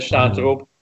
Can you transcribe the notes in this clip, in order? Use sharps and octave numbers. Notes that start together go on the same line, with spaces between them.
G2
A2
A#2
G2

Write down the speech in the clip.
staat erop.